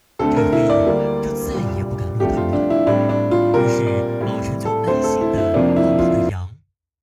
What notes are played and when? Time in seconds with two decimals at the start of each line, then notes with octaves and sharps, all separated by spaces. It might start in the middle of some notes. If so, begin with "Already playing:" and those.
0.19 D2 D3 A3 C4 A4
0.36 A#4
0.53 E4
0.70 D5
0.86 D2 D3 G3 A#3
1.53 C2 A#2 G3
2.20 G2 F3 A3 C4 G4
2.37 F4
2.53 D4
2.70 E4
2.87 A2 G3 C4 D4
3.09 D4
3.31 F4
3.54 A#2 G3 C4 A#4
3.87 D5
4.21 A2 G3 C4
4.65 A4
4.87 D2 D3 A3 C4 C5
5.04 A4
5.21 E4
5.38 E4
5.54 F2 C3 F3 A#3 D4
5.76 E4
5.98 F4